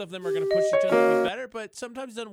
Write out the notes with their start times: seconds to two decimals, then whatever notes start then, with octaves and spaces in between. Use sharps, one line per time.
0.23 G4
0.51 D#5
0.73 C#5
0.89 A#3 C#4 F#4